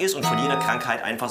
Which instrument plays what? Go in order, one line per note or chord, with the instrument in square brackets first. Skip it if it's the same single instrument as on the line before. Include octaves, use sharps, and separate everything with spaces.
[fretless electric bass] E3 [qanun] E5 F#5 [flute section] A#5 [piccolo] D#6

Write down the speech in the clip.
ist und von jeder Krankheit einfach